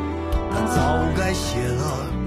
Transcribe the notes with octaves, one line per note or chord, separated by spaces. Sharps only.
G3
A3
B3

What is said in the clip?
早该写了，